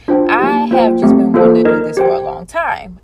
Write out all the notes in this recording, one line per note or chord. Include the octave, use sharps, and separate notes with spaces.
D4 F4 C5 G5
A#3 D#4 G4
A#3 F4 C5 G5
A3 C4 G4
A#3 F4 A4 C5
D#4 A#4 D#5
G4 C5 G5